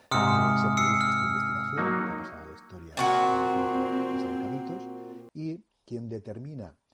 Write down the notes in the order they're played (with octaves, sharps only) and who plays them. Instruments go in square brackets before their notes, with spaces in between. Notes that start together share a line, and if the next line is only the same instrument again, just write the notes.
[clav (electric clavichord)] G#2 C3 [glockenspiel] D#6 F6 C#7
[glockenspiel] E6 C7 C#7
F6
[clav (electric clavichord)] F#3 A#3 D#4
[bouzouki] A#2 F#4 F#5 [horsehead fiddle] C4